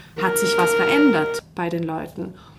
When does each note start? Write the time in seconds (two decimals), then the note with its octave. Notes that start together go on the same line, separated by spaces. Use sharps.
0.21 A#4